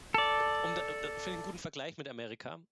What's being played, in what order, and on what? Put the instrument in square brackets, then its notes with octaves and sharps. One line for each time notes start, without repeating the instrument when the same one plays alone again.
[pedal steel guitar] A4 D5